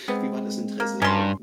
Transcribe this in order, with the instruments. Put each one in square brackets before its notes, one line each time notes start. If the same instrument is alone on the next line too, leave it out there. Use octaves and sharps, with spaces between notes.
[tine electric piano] G#3 C4 [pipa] B3
[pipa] A#3
[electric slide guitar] G2 [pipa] C#4 C6 [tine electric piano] A#5